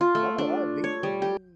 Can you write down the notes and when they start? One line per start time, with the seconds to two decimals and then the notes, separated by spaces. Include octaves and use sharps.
0.01 F4
0.15 A3
0.38 D4
0.84 C#5
1.03 G3
1.22 G4